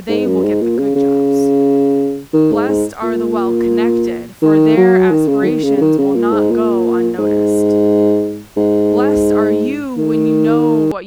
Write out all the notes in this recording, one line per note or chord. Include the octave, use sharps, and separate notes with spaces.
G#2
F#2
G#2
A#2
C#3
C#3
D#3
G#2
G#2
A#2
D#3
F#3
D#3
C#3
F#3
D#3
C#3
C#3
D#3
C#3
A#2
G#2
A#2
G#2
G#2
D#3